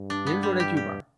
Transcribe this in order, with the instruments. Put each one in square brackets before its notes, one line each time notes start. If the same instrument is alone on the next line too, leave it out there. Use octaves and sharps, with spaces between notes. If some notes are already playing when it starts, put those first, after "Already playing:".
Already playing: [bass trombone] G2
[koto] D4
B3
G3
G4
G4